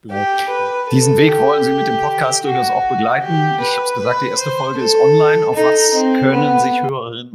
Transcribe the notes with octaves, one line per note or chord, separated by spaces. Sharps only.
G4
B4
A4
G4
F#4
G4
B4
B4
C5
A4
D#4
C4
B3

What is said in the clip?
bleibt. Ja. Diesen Weg wollen Sie mit dem Podcast durchaus auch begleiten. Ich habe es gesagt, die erste Folge ist online. Auf was können sich Hörerinnen